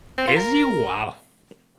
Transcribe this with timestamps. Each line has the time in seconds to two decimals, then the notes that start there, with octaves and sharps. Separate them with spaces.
0.18 C4
0.27 F4
0.36 A#4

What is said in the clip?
és igual.